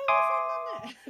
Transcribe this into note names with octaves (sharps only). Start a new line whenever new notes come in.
E5 G#5 C6 D6 D#6